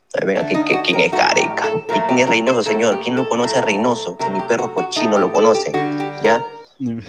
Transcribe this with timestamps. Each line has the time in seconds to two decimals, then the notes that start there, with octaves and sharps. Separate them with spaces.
0.36 D3 A3
0.54 D#4
0.73 F#4
0.93 A#4
1.12 A2 F#3 A3 F#4
1.37 G4
1.64 A4
1.89 A#2 F#3 A3 A#4
2.09 G4
2.27 A#4
2.47 C5
2.66 A#2 A3 A4
2.92 G4
3.17 A4
3.43 A2 F#3 A3
4.19 C3 F#3 A3 A#4
4.39 G4
4.59 F#4
4.78 F#4
4.96 A3 D#4
4.99 A2
5.16 G4
5.35 A4
5.55 G4
5.74 D3 F#4
5.77 G3
6.00 G4
6.24 A#4